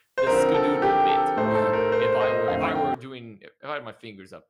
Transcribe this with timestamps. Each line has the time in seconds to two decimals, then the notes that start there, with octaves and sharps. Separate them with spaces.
0.18 C5
0.27 D3 F3 C4 D#4 A#4
0.54 A4
0.82 G4
1.09 A4
1.37 A2 A3 D#4 C5
1.55 A4
1.73 A#4
1.92 C5
2.21 D#5
2.37 D#5
2.47 F2 D3 A3 F5
2.75 G5